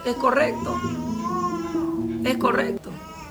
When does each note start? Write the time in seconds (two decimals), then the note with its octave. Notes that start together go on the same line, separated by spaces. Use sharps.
0.16 C4
0.38 A#2
0.61 E2
0.83 E2
1.06 A3
1.28 F3
1.51 E4
1.74 E4
1.97 A#2
2.20 A#2
2.42 G3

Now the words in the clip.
es correcto. Es correcto.